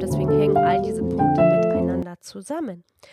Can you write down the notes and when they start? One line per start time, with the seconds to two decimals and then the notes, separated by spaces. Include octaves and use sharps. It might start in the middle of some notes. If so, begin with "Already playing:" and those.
Already playing: E1
0.10 D2
0.28 D3 A4
0.46 G3
0.56 F5
0.65 E1
0.83 A3
1.01 F2
1.19 D3 G5
1.37 F3 E5
1.56 A3
1.75 F2